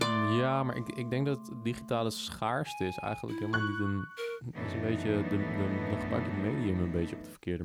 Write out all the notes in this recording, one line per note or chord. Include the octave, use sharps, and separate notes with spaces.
A3 D5 C6 D6
G#5
E4
C#6 F#6
A#4
F#2 E3 A3 B3 D4 D#4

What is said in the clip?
Ja, maar ik, ik denk dat digitale schaarste is eigenlijk helemaal niet een... Is een beetje, de, de, dan gebruik je het medium een beetje op de verkeerde